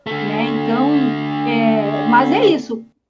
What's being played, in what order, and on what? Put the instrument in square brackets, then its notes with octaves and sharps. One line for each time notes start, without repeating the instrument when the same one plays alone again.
[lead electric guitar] D3 A3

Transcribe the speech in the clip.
Né? Então, é, mas é isso,